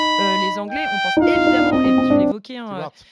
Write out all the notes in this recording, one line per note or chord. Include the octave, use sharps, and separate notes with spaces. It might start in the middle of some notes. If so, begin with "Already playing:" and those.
Already playing: D#4 B5
G5
D#4
F4 F5
F4
D#4
D4
C4 D#5
C4
C4
D4